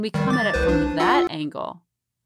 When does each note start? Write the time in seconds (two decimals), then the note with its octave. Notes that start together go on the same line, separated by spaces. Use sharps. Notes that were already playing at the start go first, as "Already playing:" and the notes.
0.14 D#3 G3
0.30 D6 A6
0.54 C2 B4 C5
0.68 D4
1.00 F4 F#5 E6